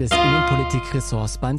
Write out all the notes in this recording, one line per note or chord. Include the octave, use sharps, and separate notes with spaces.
F4 D#5 F5